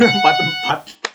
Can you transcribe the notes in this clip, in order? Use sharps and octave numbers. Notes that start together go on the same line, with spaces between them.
F#5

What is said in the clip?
44.